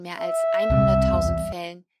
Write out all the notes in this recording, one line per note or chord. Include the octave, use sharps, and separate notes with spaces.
E5
C2 C3 G3
E2